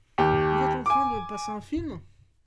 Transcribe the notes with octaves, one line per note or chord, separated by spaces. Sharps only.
D#2 G4
G#5 D6